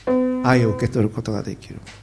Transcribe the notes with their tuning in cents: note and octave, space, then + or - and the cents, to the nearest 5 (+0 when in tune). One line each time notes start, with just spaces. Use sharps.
B3 +45